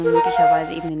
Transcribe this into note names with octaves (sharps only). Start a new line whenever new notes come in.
A#4
A#5
F#5
F5